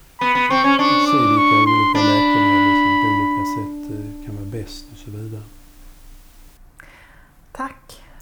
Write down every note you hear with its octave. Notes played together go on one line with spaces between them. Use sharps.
B3 B5
B3
C4 C#6
C#4
D4 C#6
D6
C#6
C6
D4 B5